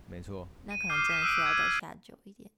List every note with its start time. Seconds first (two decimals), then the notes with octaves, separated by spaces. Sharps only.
0.71 D#7
0.89 D6 D#6 F6 G6 C7 D#7
1.08 F6 G6 B6 D#7 E7
1.22 D#6 E6 F#6 G6 D7
1.43 G#6 D#7